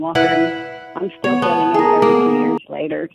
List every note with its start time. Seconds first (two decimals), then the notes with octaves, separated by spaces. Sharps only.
0.15 E4 B4 F#5
1.24 B3 C#5
1.42 B3 A5
1.74 G#4 A#4
2.02 A#3 B3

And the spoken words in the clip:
walker." And I'm still filling in 32 years later.